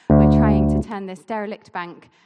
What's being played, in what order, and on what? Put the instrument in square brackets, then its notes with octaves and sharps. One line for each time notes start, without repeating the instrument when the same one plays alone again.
[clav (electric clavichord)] D2